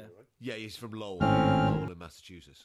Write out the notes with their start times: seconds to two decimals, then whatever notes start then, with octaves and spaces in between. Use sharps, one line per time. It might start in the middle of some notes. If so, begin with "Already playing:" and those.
1.21 G#1 A2 C4 C#4 F6